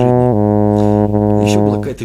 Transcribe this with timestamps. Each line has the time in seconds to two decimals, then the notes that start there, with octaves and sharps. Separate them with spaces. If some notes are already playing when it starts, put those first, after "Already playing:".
Already playing: B2
0.33 G#2
1.09 G#2